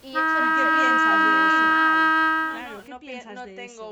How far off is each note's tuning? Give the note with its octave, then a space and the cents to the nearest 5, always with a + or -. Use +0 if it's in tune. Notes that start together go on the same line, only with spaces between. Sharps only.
D#4 +40